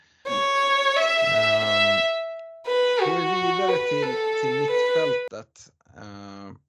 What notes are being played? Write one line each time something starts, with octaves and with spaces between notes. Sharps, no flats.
C#5
E5
E5
B4
F#4
B4
A4
B4